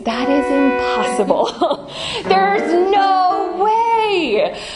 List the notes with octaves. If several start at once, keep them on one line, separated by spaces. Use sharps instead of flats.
F#4 B4
F#3 G#3
A3 A#3 D#4 G4 D5 F5
D4 F#4
E4 A4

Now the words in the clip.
That is impossible. There's no way.